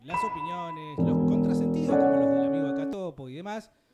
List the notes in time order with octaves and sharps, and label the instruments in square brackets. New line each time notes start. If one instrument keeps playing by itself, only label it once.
[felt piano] B5 E7
E1
C#4 A4 D5 F#5